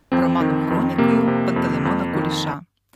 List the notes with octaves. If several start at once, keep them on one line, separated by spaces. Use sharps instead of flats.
F2 C4
D#3
F2
C3 A#3
C3
F2
F2
D#3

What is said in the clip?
романом Хронікою Пантелеймона Куліша.